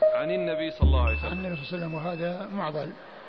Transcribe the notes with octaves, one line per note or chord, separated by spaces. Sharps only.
D#5
D2
E7